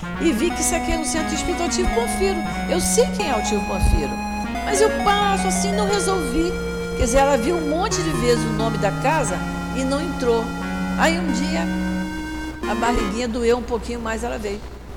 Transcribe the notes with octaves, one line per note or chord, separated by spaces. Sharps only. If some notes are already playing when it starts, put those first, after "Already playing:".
F3
F#3
G#3
A#3
B3 F#5
G#3
C#4
B3
A#3
G#3 F#5
F5
F#5
F3
F#3
G#3 G#5
F#5
G#5
A#3
B3 F5
C#4
C#5
A#3
F#5
F#3
F#3 G#5
F#5
F5
D#5
F3 A#4
D#3 F#4
F4
D#4
C#4
F3
F#3
D#4
A#3 F4
B3
G#4
C#4 F4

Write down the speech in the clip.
e vi que isso aqui é no centro espírita Tivo Panfiro. Eu sei quem é o Tivo Panfiro, mas eu passo assim, não resolvi. Quer dizer, ela viu um monte de vezes o nome da casa e não entrou. Aí um dia a barriguinha doeu um pouquinho mais, ela veio.